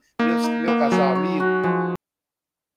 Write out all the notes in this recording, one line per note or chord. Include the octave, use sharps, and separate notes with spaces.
A#3 D#4
D#4
A#3 B3
F#3 G#4
C#5
F#4
F3 G#3